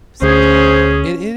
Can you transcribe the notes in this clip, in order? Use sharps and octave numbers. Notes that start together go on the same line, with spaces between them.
D2 C#4 G#4 C5